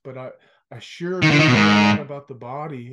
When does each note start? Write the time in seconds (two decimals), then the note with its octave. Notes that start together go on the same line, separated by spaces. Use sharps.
1.22 D#3
1.31 D3
1.39 D#3
1.47 B2
1.56 G#2